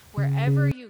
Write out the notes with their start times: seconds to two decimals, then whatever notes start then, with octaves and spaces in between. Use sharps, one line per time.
0.18 C#3
0.47 C#3